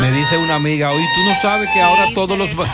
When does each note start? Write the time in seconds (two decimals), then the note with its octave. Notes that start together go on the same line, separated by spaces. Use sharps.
0.13 A#5
0.91 A#5
1.30 G5
1.69 A5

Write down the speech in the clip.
Me dice una amiga, hoy tú no sabes que ahora todos los